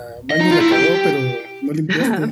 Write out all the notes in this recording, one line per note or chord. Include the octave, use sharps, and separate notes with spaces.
D#5
D#4
F4
E4
G4